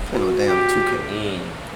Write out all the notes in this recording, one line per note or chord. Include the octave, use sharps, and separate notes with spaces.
F#4
G4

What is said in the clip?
Ain't no damn 2K. Mm.